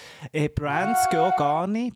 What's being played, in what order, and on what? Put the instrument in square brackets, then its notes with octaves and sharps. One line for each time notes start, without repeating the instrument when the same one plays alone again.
[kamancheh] F#4 F5 [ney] F#5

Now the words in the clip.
Äh, Brands gehen auch gar nicht.